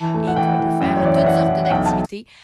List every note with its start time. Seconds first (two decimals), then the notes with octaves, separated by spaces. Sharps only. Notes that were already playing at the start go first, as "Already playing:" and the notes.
Already playing: E3 A5
0.14 A3
0.27 F#5
0.36 E3 G5
0.59 E3
0.81 F#2 G5
0.97 C#5
1.03 E3 D5
1.16 E5
1.26 E3 F#5
1.48 E3
1.65 F#5
1.70 B1 G5
1.86 A5